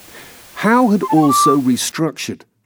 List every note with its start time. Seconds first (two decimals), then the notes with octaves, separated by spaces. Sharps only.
1.02 C6
1.09 A5
1.16 G5
1.22 C#6
1.29 D6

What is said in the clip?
HAU had also restructured